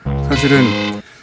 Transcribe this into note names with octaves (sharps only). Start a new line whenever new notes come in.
C#2
B4 C5
G#2